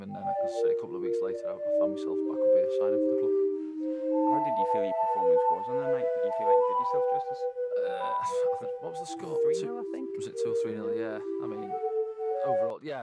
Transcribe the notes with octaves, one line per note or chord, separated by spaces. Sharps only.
G5
D5
F4
A#4
F4
F4
A#4
F4
D5
D5
D#4
G4
D#4
D#4
C5
G4
G4
C5
D#4
G4
D#4
D#4
D#4
D#4
C5
D#4
A5
E5
A5
B4
E5
A5
B4
B4
A5
A5
B4
E5
B4
E5
A5
B4
B5
G5
B4
G5
B4
B4
B4
B4
G5
B5
E5
B4
G5
B4
B4
G5
E4
A#4
G4
G4
E4
E4
G4
G4
A#4
A#4
E4
A#4
E4
G4
E4
G4
F#5
A4
A4
A4
F#5
C#5
F#5